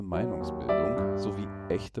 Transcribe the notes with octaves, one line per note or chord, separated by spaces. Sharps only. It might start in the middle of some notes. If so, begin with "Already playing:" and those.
F#3
D#2
G3 D5 E5
G2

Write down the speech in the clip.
Meinungsbildung sowie echte